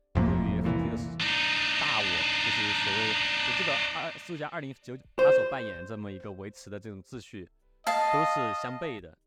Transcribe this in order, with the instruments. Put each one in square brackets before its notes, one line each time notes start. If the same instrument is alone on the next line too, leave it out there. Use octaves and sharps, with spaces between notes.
[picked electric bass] E1 F2 A2 A#3
C2 A#2 E3
[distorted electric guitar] D4 D#4
[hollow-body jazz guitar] C5
[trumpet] D#5 [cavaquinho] F5 A5